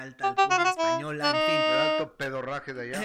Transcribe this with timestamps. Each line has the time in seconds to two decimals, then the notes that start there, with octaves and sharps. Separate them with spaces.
0.23 G4
0.38 G4
0.51 F#4
0.58 F4
0.64 F#4
0.78 E4
1.23 D4
1.33 D#4